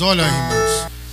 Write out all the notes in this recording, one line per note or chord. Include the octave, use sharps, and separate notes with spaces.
E3
A4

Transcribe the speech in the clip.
Olha, irmãos,